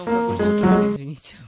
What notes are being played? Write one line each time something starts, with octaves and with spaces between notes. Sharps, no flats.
A#3
G#3
F#3
G#3